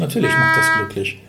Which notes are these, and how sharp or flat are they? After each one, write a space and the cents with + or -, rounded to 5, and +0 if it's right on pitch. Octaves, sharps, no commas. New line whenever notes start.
E4 -40